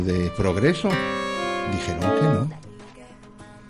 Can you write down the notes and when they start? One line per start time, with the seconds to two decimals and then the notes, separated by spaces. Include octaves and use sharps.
0.11 D5
0.90 G3 C4 C#5
1.35 F4
2.02 A3 C#4 D#4 D#6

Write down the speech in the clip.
de progreso. Dijeron que no.